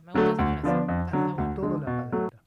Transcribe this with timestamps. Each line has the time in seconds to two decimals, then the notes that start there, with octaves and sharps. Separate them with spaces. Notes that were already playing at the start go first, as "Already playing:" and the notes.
0.14 D3 F#3 A3
0.39 D2
0.63 D3 F3 B3 D4
0.88 F2
1.13 D3 F#3
1.38 D2
1.62 D3 G#3
1.87 B2
2.12 F#3 A3